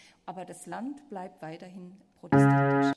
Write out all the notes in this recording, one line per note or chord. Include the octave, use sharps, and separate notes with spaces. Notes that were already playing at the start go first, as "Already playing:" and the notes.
C#3